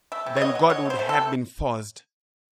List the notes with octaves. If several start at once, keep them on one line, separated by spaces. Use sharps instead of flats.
A3 E5
C3
C#5
F#3 D#5
F#3
F#3 C#5
A3
C5
A3
C3 A4